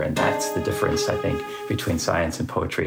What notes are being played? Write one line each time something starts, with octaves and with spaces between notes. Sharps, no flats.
D4 D#4 G#4 C5